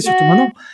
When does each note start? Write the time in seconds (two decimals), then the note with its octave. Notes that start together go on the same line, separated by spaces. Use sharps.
0.06 F#4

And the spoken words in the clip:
surtout maintenant.